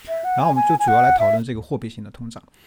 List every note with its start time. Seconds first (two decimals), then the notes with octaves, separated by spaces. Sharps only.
0.09 E5
0.24 F#5
0.40 G#5
0.56 G#5
0.80 G#5
0.88 F#5
1.19 E5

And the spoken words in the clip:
然后我们就主要来讨论这个货币型的通胀，